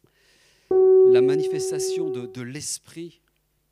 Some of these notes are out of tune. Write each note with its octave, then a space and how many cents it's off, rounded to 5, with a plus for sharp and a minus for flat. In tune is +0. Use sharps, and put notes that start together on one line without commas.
F#4 +30